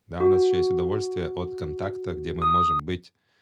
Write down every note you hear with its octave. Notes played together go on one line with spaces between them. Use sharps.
F#4
D#6